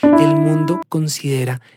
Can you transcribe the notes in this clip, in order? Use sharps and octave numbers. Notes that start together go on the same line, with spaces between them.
D4
E4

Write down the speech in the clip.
el mundo considera